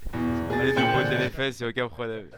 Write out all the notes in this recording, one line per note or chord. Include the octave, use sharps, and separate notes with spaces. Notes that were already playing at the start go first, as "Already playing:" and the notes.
E2 B2
G#4 A6
A#2 C5 G5 G6 C#7 F#7
D3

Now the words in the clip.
Venez nous botter les fesses, il n'y a aucun problème.